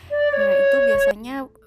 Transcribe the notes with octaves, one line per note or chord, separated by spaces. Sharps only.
D5
D5
C#5